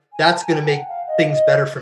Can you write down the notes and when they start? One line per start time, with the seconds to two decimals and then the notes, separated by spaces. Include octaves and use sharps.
0.13 G#5
0.24 A#5
0.32 A5
0.42 G#5
0.51 G5
0.70 F#5
0.88 F5
1.07 D#5
1.27 D#5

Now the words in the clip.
that's going to make things better for